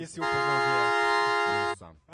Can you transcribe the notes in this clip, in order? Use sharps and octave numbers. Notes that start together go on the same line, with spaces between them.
F4 G#4 A#5 C6